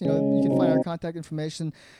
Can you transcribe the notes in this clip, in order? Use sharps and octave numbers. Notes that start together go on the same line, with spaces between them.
C#3 G#3 C#4
C#3 F#3 C4 D#4